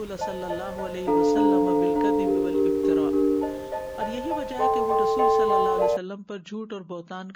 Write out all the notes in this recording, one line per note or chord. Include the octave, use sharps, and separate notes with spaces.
C5 D#5 A5
C5 D#5 A5
C5 D#5 A5
D4 A4 C5 F5 A#5
D4 A4 C5 F5 A#5
D4 A4 C5 F5 A#5
D4 A4 C5 F5 A#5
D4 G4 A#4
D4 G4 A#4
D4 G4 A#4
D4 G4 A#4
C5 D#5 A5
C5 D#5 A5
C5 D#5 A5
C5 D#5 A5
A4 D#5 G5 C6
A4 D#5 G5 C6
A4 D#5 G5 C6
A4 D#5 G5 C6
A#4 D5 F5 A5